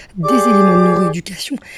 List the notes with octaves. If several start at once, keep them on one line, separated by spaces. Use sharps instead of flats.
G4 G#4 D5 D6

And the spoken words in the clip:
des éléments de neuroéducation